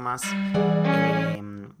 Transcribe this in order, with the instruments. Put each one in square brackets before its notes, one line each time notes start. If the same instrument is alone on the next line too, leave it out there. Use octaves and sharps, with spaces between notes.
[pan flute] G3
[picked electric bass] E3 [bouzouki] G#4 D5 F#5
[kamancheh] C#4